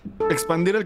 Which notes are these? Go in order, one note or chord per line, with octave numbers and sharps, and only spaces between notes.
A4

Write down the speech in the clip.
Expandir el